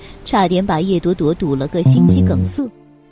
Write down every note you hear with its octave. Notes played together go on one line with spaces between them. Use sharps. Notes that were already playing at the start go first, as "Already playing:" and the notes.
C3
F3
F#2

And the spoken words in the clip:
差点把叶朵朵堵了个心肌梗塞。